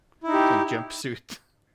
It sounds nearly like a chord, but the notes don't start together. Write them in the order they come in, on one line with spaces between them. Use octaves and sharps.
E4 D#4 G4